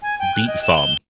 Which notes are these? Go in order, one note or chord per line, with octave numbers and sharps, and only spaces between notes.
G#5
G5
F#6
D#5
E7
G7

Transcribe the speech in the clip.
Beat farm.